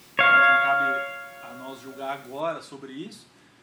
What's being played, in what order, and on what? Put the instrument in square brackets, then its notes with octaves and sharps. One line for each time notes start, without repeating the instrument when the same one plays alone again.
[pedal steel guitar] C#5 F5